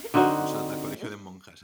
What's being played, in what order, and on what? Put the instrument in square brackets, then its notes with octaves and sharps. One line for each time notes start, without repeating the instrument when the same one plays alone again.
[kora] D3 C4 D#4 F#4